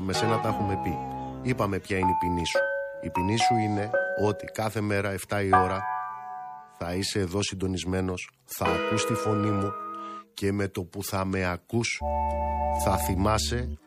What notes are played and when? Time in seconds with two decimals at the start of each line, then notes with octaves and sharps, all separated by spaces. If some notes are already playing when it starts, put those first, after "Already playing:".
0.14 D#3 F#4 G#5
0.47 C2
2.03 A5
2.55 C#5
3.15 A#5
3.40 F#5
3.94 C#5
5.53 F#5 A5 B5 D6 G6 G#6
8.65 G#3 E4 A#4 B4 D#6
12.01 D2 D5 F#5 A5